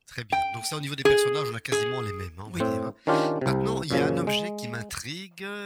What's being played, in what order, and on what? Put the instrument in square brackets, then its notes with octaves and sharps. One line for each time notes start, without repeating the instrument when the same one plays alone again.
[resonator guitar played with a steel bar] G5
G#4
G#4
[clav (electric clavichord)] A2 C4
D#3 C#4 D4 F4 G4
C2 C3
F#2 A#2 C#3 F3
G#3